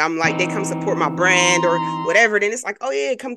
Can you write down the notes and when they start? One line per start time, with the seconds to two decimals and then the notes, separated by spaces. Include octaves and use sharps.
0.24 E3 C4 D#4
1.22 A#5 C6